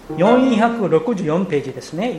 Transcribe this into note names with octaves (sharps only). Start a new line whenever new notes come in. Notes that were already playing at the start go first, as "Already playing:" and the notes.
D#3
D#5
A#3 C#5 F5
A#3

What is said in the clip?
464ページですね。